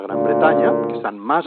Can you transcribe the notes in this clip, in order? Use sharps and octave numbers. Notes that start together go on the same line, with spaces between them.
D2 A#2